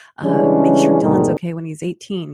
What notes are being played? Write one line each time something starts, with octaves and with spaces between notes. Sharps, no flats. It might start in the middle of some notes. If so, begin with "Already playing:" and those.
C#3 E3 G3 G#3 C#4 D4
D2 G#2 B2 D3 D#3 G#3